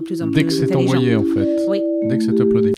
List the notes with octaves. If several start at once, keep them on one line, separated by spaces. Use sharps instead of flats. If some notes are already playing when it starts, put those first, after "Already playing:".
Already playing: E4
C#4
G4
C#4
E4
D5
E4
A3
G4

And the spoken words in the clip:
plus en plus Dès que c'est envoyé, en fait. Oui. Dès que c'est uploadé.